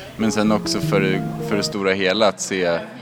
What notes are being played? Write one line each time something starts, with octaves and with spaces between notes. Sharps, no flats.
G#4
F3
E4
D#3
A3
F5
A#4
D#5